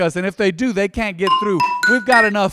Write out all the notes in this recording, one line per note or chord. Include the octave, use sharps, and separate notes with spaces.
C6
B5
F#6
A#6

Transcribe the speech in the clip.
us? And if they do, they can't get through. We've got enough